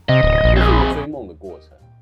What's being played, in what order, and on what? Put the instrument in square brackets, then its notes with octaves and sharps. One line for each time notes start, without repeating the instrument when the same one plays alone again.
[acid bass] C3 [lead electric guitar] D#5
[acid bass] D1
A#1
[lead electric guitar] C4 G#4